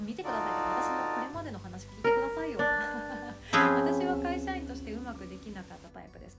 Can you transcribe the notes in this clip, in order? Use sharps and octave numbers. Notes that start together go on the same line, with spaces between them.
D#4 F4 F#4 A4 D5
A#4
D4
F3 C4 C#4 G#4 B4